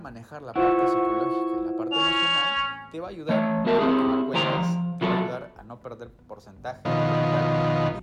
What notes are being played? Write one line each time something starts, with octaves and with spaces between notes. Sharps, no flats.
E4 F4 B4 C5 E5 F#5 C#6
C#4 F7
E3 A3 C#5
G#3 B3 F#4 A#4 E5 A5
C4 D4 E4 G4 G#4
D2 E3 G4 C5 A#5
F3
C3 E3 F#3 E4 F4 A4
B2 D#3 F3